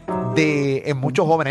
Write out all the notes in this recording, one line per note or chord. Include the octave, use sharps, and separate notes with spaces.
F#3 D#4 G4 C5 E5
G3